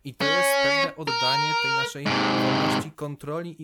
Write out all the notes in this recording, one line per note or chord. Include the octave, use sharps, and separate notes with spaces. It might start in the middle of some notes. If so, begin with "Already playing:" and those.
C#4
A#4
G#2 C3